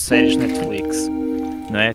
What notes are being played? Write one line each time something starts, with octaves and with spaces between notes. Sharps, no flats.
C4 D#4 A#4 G5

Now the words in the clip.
séries Netflix, não é?